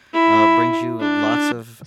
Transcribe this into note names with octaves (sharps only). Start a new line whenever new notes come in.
E4
D4